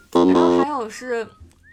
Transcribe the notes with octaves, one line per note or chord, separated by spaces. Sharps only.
F2
F#2
F2